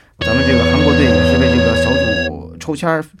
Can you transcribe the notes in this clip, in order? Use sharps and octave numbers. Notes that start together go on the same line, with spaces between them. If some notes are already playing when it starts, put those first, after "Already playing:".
E2 C#5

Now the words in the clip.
咱们这个韩国队也是为这个小组抽签儿